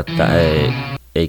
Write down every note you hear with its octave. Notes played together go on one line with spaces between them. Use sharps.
E3
B2
C#3
B2
C#3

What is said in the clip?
että ei, ei